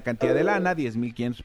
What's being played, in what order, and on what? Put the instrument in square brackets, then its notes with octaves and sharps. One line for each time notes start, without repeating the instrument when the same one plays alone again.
[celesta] E4 F4 A4 B4 C5 E5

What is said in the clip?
cantidad de lana, 10.500